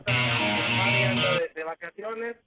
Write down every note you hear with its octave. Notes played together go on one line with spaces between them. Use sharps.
B2
A#2
G#2
A#2
A#2
B2
D#3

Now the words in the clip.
a, a la Fabi anda de vacaciones.